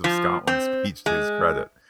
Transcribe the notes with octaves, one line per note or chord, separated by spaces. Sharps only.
F3
C4
G#3